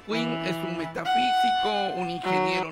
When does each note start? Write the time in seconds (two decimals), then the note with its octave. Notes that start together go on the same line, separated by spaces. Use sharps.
0.11 E3
1.05 F#5
2.24 F#3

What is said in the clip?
Queen es un metafísico, un ingeniero